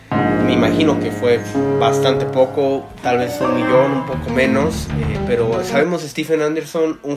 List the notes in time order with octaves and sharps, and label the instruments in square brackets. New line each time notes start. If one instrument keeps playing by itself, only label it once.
[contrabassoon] A#1 [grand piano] G#2
[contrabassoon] C#3
[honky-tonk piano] F#2 F#5
D4
[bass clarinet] F#3 [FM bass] D#4 [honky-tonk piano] C5 C#5 D6
[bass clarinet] C4
[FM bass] C#3 [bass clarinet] E3
[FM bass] D#2
A#3
A2
F2
D1
D2
D#1
G3
B2
F#3
A#3